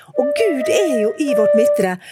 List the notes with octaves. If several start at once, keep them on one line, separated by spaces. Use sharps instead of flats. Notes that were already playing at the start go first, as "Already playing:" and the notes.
D5
E5
D#5
D5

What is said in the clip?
Og Gud er jo i vårt midtre.